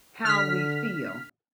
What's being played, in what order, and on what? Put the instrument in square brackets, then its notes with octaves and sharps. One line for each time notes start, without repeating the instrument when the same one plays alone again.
[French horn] D3 [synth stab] F6 B6